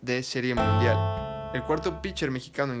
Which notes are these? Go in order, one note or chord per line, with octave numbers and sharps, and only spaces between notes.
G2 E3 A3 C4
C#2